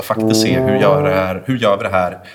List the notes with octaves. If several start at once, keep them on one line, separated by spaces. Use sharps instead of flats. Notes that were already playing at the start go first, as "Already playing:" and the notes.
A2
C3
D3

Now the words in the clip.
Att faktiskt se hur gör, det här, hur gör vi det här